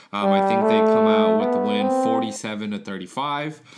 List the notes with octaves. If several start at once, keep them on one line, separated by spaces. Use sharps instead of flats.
G3
A3
B3
C4